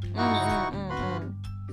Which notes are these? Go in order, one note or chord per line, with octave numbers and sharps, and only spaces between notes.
D#4 E4 F#4 F#5 C#6
F#4 B4 B5 C6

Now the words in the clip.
ーうんうんうんうん。